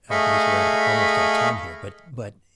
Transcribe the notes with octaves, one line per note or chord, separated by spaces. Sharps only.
A3 G#4 D#5 F5 B5 C#6